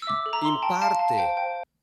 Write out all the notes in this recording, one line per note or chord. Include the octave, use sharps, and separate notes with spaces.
E6
E5 D6
A4
A#5
A4 C6
G5 A5
F5 A5
F5 A5
C5 G5
C5 G5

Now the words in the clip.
In parte